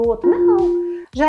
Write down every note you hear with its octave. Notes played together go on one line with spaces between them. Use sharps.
F4